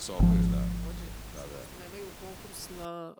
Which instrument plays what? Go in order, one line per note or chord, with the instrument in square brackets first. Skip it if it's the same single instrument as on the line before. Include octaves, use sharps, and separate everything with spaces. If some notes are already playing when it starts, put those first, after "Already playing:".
[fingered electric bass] G#1 F3